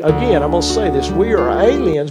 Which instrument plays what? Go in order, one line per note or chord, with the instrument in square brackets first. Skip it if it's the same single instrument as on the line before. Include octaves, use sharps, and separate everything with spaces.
[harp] D2
F#4
G3
F4
G4